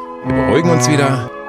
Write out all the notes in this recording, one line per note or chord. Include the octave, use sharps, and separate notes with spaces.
C3
B2